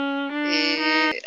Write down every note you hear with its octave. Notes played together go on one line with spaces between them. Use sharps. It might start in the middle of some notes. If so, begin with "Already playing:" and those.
Already playing: C#4
D4
D#4